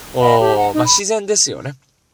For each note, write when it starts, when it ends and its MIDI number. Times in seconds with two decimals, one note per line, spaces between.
0.20 0.35 75
0.20 0.35 77
0.20 0.35 78
0.20 0.35 83
0.40 0.53 67
0.56 0.67 78
0.73 0.81 63
0.86 0.94 83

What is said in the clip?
おまあ自然ですよね。